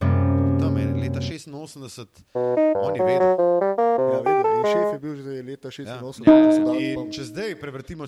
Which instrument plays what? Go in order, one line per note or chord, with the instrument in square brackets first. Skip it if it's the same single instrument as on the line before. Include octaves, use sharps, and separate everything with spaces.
[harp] F#2 C3 G3 A#3
[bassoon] B2
D#4
G2
F#3
F#3
F3
G3
A#3
C3
G4
A4
G#3
[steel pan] D#4